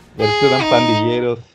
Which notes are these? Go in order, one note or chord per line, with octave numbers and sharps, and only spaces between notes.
G#4
D#4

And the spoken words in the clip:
Ver si eran pandilleros.